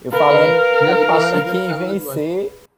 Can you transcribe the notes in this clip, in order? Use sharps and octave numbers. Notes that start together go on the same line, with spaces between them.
A#4 B4 F5